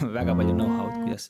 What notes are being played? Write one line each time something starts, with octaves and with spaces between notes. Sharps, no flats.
F2
A#3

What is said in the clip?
väga palju know-how'd, kuidas